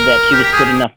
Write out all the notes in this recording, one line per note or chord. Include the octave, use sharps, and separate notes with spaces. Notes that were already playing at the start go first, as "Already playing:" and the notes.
Already playing: A#4
G4
G4
G#4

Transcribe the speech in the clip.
that she was good enough